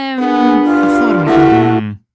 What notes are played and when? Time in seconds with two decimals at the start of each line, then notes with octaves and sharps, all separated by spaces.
0.18 B3 D4 G#4 A#4
0.64 G2 F4
1.27 A3 E4 F#4 G4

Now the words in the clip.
μ, αυθόρμητη. Μμμ.